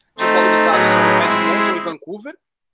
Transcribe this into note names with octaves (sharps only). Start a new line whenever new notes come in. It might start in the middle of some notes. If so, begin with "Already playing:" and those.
A3 C4 D#4
A2 F#3 B3 D#4 G#4
G#3 C4 E4 G#4